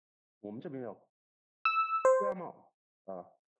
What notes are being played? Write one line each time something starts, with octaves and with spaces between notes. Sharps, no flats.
E6
C5